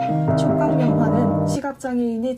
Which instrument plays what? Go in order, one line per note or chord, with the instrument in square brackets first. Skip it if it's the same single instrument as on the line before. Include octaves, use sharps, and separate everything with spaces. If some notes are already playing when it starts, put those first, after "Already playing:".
Already playing: [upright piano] C2 F5
D#3
C2
C3
D#3
G2
G2
D#3